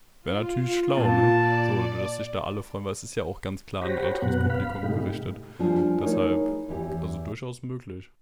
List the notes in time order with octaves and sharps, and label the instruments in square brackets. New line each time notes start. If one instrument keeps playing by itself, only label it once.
[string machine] F4
[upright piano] A#2 [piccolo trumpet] A5
[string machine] D5
[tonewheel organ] F#4 G4 C5 C#5 A#5 B5
F#2 B2 B3 F#5
F5 B5
G#2 C3 A3 D#4 G4
[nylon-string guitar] F3 G3 D4 G#4
A3 D#4 E4 G#4 A#4 C#5
E2 E3 G4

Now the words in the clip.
wäre natürlich schlau, ne? So, dass sich da alle freuen, weil es ist ja auch ganz klar an ein älteres Publikum gerichtet. Deshalb, also durchaus möglich.